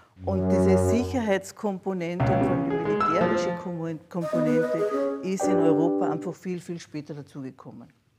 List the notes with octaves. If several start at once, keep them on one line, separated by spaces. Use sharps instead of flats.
F#2
C#2
C#3
G#4
G#3
E6
F3
D#5
B3
B4
D#5
G#4
C#4
D4 G4 B4 D5 G5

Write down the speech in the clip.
Und diese Sicherheitskomponente und vor allem die militärische Komponente ist in Europa einfach viel, viel später dazugekommen.